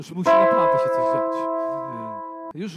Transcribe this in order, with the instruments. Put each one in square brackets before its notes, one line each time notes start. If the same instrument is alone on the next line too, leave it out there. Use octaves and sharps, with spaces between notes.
[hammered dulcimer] E4 C5